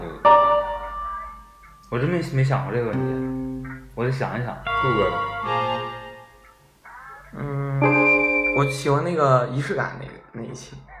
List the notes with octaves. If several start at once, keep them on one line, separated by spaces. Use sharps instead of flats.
D5 A#5
C3
G#1 A#4 F5 B5 C#6
A#2 G#4 C5 A5 A#5 D6
D4 G#4 C5 D7